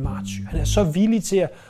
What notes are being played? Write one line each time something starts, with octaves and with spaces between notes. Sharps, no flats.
G2
G#1 D#3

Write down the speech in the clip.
martyr. Han er så villig til at,